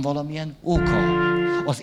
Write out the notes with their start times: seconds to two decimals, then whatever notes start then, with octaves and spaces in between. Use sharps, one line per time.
0.75 D3 F3 F4